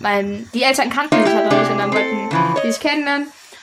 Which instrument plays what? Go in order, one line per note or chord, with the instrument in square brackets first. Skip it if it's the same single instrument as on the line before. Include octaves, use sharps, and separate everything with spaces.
[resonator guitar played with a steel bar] A#3 D#4 F4 C#5 E5
E4 G4
C3 D4 G4 G#4 D5
C4 A4
C#3 E3 F3
C#5 D#5